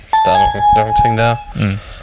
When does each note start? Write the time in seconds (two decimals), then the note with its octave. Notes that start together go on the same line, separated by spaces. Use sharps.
0.13 A5
0.35 G#5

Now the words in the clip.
der er nogle, der er nogle ting der. Mm.